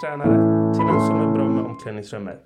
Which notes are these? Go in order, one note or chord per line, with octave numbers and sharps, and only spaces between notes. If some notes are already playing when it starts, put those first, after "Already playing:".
Already playing: B5
A2 E3 A3 C#4
B5
A2 E3 A3 C#4 C6